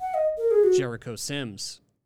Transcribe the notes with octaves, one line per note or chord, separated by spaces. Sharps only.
F#5
D#5
A#4
G#4
F#4